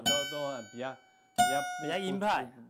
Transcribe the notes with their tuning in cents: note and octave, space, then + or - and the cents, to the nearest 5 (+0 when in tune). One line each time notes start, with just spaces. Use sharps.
F#5 +40
F#5 -40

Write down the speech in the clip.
都都很比较比较比较鹰派，